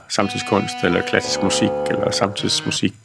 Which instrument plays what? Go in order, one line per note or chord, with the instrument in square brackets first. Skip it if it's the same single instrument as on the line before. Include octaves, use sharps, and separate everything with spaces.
[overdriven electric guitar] B3
[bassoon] B4
D2
[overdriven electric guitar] D#3